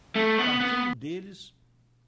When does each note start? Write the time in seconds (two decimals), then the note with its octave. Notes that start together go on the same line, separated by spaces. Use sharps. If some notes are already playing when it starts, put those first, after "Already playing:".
0.15 A3
0.38 B3
0.60 B3